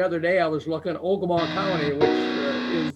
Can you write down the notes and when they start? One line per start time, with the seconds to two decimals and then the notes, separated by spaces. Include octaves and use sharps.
1.37 E2 D#4
2.01 B3 C#4 D#4 F#4 A#4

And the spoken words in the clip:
other day I was looking, Ogemaw County, which uh, is